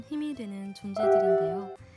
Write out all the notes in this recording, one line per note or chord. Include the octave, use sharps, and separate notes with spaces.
G4 E5 F#5